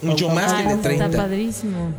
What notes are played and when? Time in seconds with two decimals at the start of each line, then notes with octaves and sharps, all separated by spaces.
0.08 D#3
0.28 E3
0.46 F#3
0.66 G#3
0.84 E3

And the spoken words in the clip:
Mucho más que el de Ay, 30. Está padrísimo.